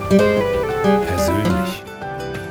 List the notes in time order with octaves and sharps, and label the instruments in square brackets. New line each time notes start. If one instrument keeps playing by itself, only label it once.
[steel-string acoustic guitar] G3
[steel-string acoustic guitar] G#3 [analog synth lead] C5
[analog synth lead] B4
A4
[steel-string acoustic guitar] G3 [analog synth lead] G#4
[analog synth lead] G#4
[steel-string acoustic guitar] G3
[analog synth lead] E4
[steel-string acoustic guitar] F3
[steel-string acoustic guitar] F#3 [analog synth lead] F4